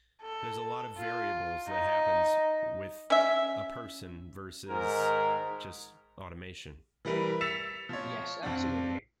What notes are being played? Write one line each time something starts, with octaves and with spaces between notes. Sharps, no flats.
A4
F4
D#4
C#4 E5
G#2 D#3 A#4
E3 G3 A#4 B4
E6 A6 B6 C#7 E7 F7
F3 C#5
F2 C4 D4